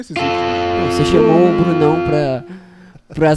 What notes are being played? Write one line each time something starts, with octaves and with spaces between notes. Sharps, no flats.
F4 A4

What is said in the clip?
esses últimos dias. Não, você chamou Pô, o Brunão pra pra